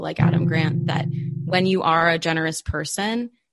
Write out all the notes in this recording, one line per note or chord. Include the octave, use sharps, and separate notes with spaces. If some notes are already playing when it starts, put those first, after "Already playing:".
A#2 C#3 E3 F3